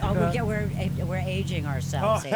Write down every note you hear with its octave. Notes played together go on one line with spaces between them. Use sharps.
F#1 F2 A#2 D#3